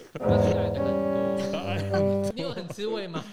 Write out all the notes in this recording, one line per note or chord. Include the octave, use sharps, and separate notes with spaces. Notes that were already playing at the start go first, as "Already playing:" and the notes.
E2 G#2
G3 C#4
G2
G3